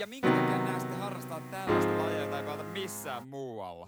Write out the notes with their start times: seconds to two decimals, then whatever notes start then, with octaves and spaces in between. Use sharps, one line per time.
0.23 C3 D#3 F#3 B3
1.67 G#2 F3 G#3 C4